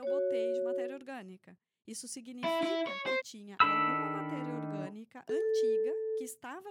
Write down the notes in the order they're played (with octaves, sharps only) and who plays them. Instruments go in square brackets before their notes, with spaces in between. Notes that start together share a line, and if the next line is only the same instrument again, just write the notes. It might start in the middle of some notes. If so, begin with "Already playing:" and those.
[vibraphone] F#4 C#5
[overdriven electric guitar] E4
E4
C#5
C5
[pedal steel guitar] D#3 D4 A4 B5 E6
[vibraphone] A4